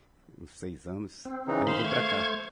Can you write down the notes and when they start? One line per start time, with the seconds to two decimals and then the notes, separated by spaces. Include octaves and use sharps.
1.25 C4
1.48 C#3 E3 D#4
1.67 D#3 C5 F5 B5 C6
1.84 A3 C#6 G#6